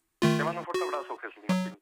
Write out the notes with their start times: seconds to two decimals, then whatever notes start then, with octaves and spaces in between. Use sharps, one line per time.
0.22 D#3 A3 F4
0.74 F#4
1.49 F#3